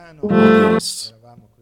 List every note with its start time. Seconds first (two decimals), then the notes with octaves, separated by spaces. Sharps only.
0.23 G#3
0.30 F3 G3 A3